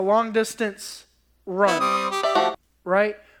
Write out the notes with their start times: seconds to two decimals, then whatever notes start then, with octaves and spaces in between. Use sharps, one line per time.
1.67 B3 E4
1.80 G3 C4 D#6
2.10 G4
2.23 G4 D5 E5
2.35 F3 A3 F#4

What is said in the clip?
long distance run, right?